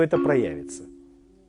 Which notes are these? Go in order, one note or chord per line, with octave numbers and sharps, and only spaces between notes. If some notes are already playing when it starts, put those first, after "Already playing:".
C#4 F4